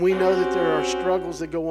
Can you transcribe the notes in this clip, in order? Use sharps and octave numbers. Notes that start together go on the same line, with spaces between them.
C4 C#4 F#4 G4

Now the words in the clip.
we know that there are struggles that go